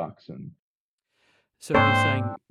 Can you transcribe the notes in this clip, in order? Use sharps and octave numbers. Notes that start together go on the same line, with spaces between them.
G#2 A#3 C4 D4 A4 C5 C#5